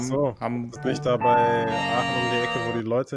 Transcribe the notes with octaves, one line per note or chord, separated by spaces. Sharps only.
D3
F#2 C#3 A5
A#3 A#5
E2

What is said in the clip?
so, Ham ist nicht da bei Aachen um die Ecke, wo die Leute